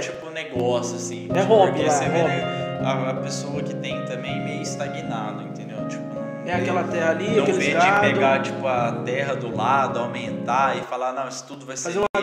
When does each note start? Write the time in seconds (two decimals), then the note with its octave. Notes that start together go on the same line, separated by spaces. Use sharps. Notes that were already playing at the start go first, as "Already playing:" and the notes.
Already playing: D#5
0.55 A#2 F3 C4
1.30 C3 F3 C4 D#5
1.55 C#5
1.79 C5
2.05 C#3 F3 C4 F5
2.24 F5
2.42 D#5
2.60 D#5
2.75 F5
2.80 C#3 G3 C4 D#5
3.17 C#5
3.54 D#3 G3 C4 C5
3.91 D#5
4.28 C3 F3 G#3 C#4 F5
4.48 D#5
4.66 C#5
4.85 F5
5.04 D#3 G#3 C4
5.78 D#3 A#3 C#4 D#5
6.16 C#5
6.53 A#2 G3 C#4 C5
6.91 D#5
7.27 D#3 G3 C4 D#5
7.65 C#5
7.91 C#5
8.02 A#2 G#3 C#4 C5
8.78 C3 D#3 A#3
9.52 A#2 G3 C#4 C#5
9.89 C#5
10.27 F3 G#3 C#4 C5
10.64 C5